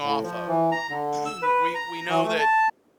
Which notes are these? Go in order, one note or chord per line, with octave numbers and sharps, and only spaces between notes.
A2
F3
E3
A#5
D3
E6
B4
A#5
E3
A3
A5